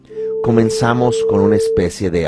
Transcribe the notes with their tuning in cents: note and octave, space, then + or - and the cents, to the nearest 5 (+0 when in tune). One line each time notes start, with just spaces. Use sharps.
A4 +5
A4 +30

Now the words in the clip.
comenzamos con una especie de